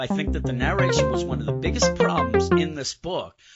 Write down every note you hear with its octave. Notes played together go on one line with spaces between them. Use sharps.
G3
C2
C3
C2
C3 C5
A#4
D2 C5
F3
D2
C3
D2
F3 C5
F3 A#4
F2 C5
F2 G4
F3 F4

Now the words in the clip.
I think that the narration was one of the biggest problems in this book.